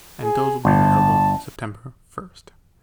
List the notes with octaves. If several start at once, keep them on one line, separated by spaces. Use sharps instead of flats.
G#4
G1 A5